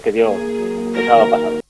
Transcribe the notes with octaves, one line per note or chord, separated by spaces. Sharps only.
A#3 G#4
A#3
F#3
A#3
F#4 A#4
D#3
A#4